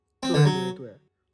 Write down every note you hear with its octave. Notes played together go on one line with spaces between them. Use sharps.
C4
D3
F#3